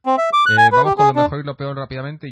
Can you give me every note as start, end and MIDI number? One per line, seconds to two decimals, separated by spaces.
0.06 0.16 60
0.18 0.30 76
0.33 0.45 86
0.46 0.56 90
0.58 0.67 80
0.72 0.82 71
0.85 0.93 67
0.98 1.09 68
1.16 1.26 62